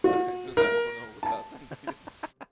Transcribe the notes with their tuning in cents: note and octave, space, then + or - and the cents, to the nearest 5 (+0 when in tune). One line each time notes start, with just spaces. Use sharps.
F#4 -35
A#4 +20
A5 -5